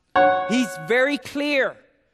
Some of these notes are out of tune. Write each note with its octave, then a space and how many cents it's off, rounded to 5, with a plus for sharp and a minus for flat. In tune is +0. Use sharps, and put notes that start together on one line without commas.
C#5 -10 F#5 +0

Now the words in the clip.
He's very clear.